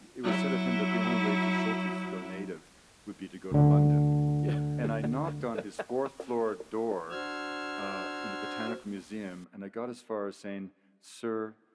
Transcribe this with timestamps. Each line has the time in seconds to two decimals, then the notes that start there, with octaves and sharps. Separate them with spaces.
0.24 F#3 E4
3.52 D2 D3
7.10 D4 F#4 C5 E6 F6 G#6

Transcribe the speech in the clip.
it was said of him that the only way for Schultes to go native would be to go to London. and I knocked on his fourth floor door uh, in the Botanical Museum, and I got as far as saying, Sir,